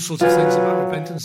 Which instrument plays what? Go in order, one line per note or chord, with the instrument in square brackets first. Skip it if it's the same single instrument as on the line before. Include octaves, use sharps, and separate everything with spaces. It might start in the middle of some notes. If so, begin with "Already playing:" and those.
[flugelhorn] F#3 [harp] F4 G#5 [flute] B4